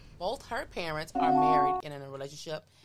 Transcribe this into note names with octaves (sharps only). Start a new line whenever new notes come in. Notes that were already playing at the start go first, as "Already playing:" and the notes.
C4 C#4 F#4 F5
A5 C#6